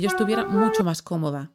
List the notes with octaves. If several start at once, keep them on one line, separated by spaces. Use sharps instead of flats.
F#4
G4
A4